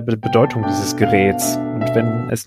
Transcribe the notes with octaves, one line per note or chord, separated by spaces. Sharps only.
B2 G5
A5
A3 D4 G5
B2 F5
A3 D4 E5
B2 E5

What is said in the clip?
Bedeutung dieses Geräts. Und wenn es